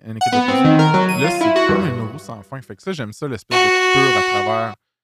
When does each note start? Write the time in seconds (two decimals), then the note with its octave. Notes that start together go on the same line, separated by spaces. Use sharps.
0.21 F#5
0.32 B3
0.48 C4
0.65 D#3
0.79 A#4
0.94 F#3
1.09 D#7
1.24 F4
1.41 E4
1.56 F#4
1.69 G2
3.51 F#4